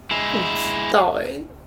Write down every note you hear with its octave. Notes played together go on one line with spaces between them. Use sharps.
G#3 E4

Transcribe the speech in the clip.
我不知道哎、欸，